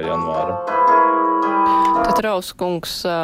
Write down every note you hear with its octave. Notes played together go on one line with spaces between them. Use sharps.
F#4 A4
F3
G#2 E4 B4 C6
E4 G#4 A#4 C#5
G3 G#4
C#3 E3 B3 A#4